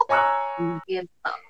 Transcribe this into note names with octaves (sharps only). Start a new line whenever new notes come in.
C#5 G#5 A#5 C#6 E6 F#6